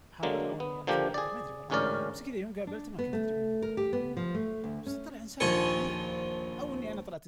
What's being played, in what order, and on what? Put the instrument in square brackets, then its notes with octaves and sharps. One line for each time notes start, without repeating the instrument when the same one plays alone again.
[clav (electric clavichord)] D3 F#3 G#3 A#3
B3
D3 F3 A#3 G4
G#4 D5
A1 D2 G#2 C#4 A#4 D5
[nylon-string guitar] D4
B3
A3
A#4
G4
B3
F3
A3
D2
C#4
[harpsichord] A#1 D#2 F3 G#5 C#6